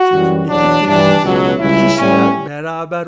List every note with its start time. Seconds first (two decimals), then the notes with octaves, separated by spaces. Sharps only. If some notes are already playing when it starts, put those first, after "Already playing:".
Already playing: F#4
0.12 F#2 E3 G3
0.48 E2 B2 F#3 D4
0.86 G2 E3 G3 D4
1.23 C#2 B2 F#3
1.59 C#2 C#3 G3 E4
1.97 A2 G3 C#4